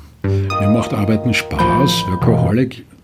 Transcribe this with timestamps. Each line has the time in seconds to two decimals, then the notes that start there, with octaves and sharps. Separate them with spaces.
0.24 G2
0.50 D#3 F4 D#5 D#6
1.59 A1 F3 B5 G6
2.22 E2 B2 D#3 F3